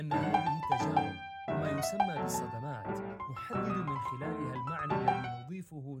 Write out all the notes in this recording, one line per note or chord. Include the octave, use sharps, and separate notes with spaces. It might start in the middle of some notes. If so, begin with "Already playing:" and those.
A1 G2 D#3 A5
F#5
G5
A5
B5
G5
F#2 D#3 A3 A5
G5
F#1 E2 D#3 G3 E5
D#5
F#5
E5
G5
E2 B2 F#3 A3 A5
A5
B1 A2 G3
C6
E6
C2 B2 G3 E6
D#6
C6
B5
C6
E2 D#3 A3
B5
E6
D#6
E2 B2 G3 A5
G5
F#5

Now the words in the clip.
أن هذه التجارب وما يسمى بالصدمات نحدد من خلالها المعنى الذي نضيفه